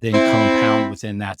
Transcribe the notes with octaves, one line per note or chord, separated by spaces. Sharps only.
C4 E4